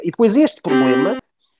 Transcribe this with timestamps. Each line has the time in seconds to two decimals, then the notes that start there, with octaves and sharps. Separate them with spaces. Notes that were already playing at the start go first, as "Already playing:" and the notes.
0.68 C4 G4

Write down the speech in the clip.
E depois, este problema